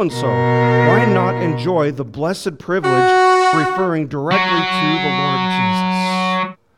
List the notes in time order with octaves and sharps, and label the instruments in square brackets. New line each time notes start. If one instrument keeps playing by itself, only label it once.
[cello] B2 A#4
[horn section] F#4
[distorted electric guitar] F#3 F#4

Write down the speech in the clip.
and so? Why not enjoy the blessed privilege referring directly to the Lord Jesus?